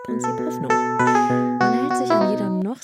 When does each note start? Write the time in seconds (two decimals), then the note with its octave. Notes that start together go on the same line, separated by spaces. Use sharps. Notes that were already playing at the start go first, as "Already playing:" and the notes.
Already playing: B4
0.08 B2
0.24 A4
0.39 B2
0.69 B2 A4
0.99 B2 B4
1.07 A4
1.15 G#4
1.30 B2
1.61 B2 F#4
1.90 B2 F#4
2.10 E4
2.21 B2 D#4